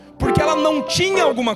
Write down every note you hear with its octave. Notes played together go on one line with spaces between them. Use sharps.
F4 G4 A4 G5 E6
C5 D#5 B5 C6
E5
G#4 A#4 C5 D#5 B5 C#6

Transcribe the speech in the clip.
porque ela não tinha alguma